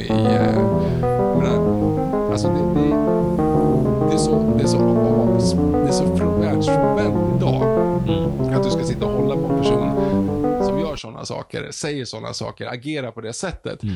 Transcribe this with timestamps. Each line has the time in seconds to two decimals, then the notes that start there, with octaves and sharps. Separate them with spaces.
0.09 A2
0.25 B3
0.40 A2
0.56 G3
0.72 E2
0.88 B2
1.03 B3
1.19 G3
1.35 E2
1.50 G#3
1.66 G#2
1.81 D#3
1.97 C4
2.13 G#3
2.28 G#2
2.44 F3
2.60 D2
2.76 D3
2.91 A3
3.07 F3
3.23 D2
3.38 D#3
3.54 D2
3.70 C3
3.85 G#3
4.01 D#3
4.16 D2
4.32 A3
4.48 A#2
4.64 F3
4.79 A#2
4.96 A3
5.11 A#2
5.27 F#3
5.42 F2
5.58 D3
5.74 B3
5.89 F#3
6.05 F2
6.21 G#3
6.36 G#2
6.52 D#3
6.68 C#4
6.83 G#3
6.99 G#2
7.15 F3
7.30 C2
7.46 C3
7.61 A3
7.77 F3
7.93 C2
8.08 E3
8.24 C#2
8.40 C3
8.55 G3
8.71 E3
8.87 C#2
9.02 G#3
9.18 C#3
9.34 E3
9.50 C#3
9.65 G#3
9.81 C#3
9.97 G3
10.12 G2
10.28 D3
10.44 B3
10.60 G3